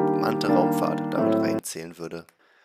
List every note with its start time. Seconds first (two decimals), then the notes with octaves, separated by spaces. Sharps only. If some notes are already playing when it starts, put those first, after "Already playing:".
Already playing: D#3 G3 A#3 D4 G4
0.48 D#3 G3 A#3 D4 G4
1.17 A2 F#3 A3 C4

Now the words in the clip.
bemannte Raumfahrt damit reinzählen würde.